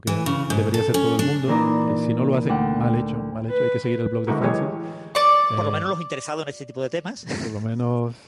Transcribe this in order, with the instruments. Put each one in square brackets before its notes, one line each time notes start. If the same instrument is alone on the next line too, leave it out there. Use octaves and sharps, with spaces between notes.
[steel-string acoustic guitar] E3
C#3
G#2
A4
C#4
D4
[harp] A#2 E3 D#4 D5 A#5
D2 F#5 G5
[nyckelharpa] B4
[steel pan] D3 G#3 A3 E4 F#4 A#4
E3 F#3 G#3 G4 G#4 C#5
[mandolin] D5 C#6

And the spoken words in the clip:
que debería hacer todo el mundo, eh, si no lo hacen mal hecho, mal hecho, hay que seguir el blog de Francis, por lo eh, menos los interesados en este tipo de temas. Por lo menos.